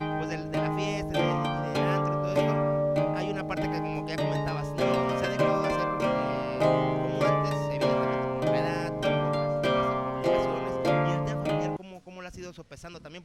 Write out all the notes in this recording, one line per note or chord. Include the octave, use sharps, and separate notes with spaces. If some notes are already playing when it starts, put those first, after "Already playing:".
Already playing: D#3 G#3 G5
D#3 G#3
D3 F3 A#3 G5
G5
D3 G3 A#3 G#5
D3 G3 A#3
D#3 G#3
D#3 G#3
D3 G#3 A#5
A#5
G#5
C3 G3 A#3 G#5
A#5
D#5
C5
D#3 G3 A#3 C5
D5
C5
C3 G3 A#3
C3 D#3 G#3
D3 G#3 D5
A#5
C3 G3 A#3 G#5
D#3 G#3
D3 G3 A#3 G5
F5
C3 G3 A#3 G5
C3 F3 G#3
D3 F3 A#3 F5
D#3 G#3